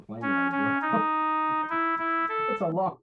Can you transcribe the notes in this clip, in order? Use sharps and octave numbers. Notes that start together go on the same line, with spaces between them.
C#4
C#4
D#4
E4
E4
A4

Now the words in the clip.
plane ride, bro. it's a long